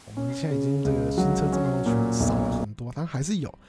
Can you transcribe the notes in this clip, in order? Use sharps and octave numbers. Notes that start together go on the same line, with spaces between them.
C#4
C#3
C#2
F#3
C#4
A#2
B1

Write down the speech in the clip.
我们现在已经这个新车赠送群少了很多，但还是有。